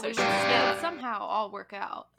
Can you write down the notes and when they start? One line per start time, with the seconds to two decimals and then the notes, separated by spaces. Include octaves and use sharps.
0.19 G4 D5 F5 G5